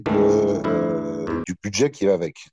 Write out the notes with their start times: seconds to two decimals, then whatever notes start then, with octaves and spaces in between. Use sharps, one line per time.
0.06 C#2 G2 D#3 E3 A3
0.64 D2 G2 E4
1.27 E2 G#2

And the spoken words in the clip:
de, euh, du budget qui va avec.